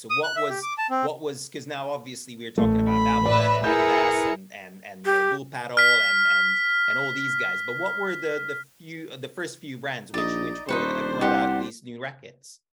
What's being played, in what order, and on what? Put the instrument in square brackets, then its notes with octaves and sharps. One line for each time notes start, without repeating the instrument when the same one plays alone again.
[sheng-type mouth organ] D#6
F#6
E5
G4
D6
A5
C4
[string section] A1 [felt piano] A3
[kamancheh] B5
[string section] A2 B4 E5 [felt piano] D5
[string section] E4 B4 C#7 [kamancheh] G#4 A#4 [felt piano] G6
[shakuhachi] G4
[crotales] F6 B6
[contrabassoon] A#1 [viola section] D#4 [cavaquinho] D5 D#5
[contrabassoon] D#1 [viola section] D4 C5 [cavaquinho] D#4 B4 C#6
[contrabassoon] C2 [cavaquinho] G4 F#5